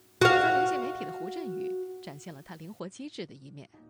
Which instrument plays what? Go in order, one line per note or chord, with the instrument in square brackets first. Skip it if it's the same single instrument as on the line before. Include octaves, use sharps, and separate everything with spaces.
[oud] F#4 F5